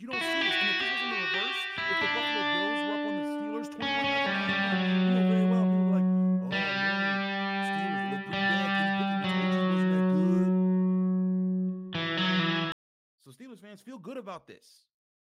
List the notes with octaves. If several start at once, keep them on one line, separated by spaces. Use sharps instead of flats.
F#4
E4
G4
F#4
G4
F#4
G4
E4
D4
C#4
C#4
G3
G3
F#3
G3
G3
F#3
E3
F#3
E3